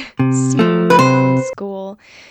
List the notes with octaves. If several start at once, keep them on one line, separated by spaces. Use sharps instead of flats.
C3
F3 A3
B4
C3 C5